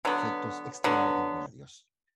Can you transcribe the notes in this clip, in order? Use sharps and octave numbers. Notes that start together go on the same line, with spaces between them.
D3 F#3 B3
D3 F#3 B3